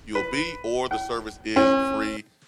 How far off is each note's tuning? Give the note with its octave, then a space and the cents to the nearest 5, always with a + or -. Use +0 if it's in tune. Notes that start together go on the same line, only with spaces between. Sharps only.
B4 +10
G5 -45
C#4 -40